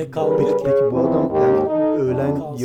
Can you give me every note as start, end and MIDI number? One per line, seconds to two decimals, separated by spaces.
0.18 0.55 49
0.18 0.55 55
0.18 0.55 68
0.18 0.55 70
0.18 0.55 71
0.61 0.87 68
0.61 0.87 73
0.91 1.24 40
0.91 1.24 52
0.91 1.24 53
0.91 1.24 60
1.30 1.62 39
1.30 1.62 44
1.30 1.62 67
1.66 1.97 63
1.66 1.97 69
1.66 1.97 75
2.07 2.36 41
2.07 2.36 62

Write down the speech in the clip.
E, kalmıyor peki, ki. peki bu adam yani öğlen Kalsa.